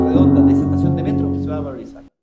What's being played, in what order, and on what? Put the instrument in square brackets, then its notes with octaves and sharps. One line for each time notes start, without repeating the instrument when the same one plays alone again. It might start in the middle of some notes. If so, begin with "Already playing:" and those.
Already playing: [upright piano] F2 F#4
F#1
F#2
F#1
F3
F#1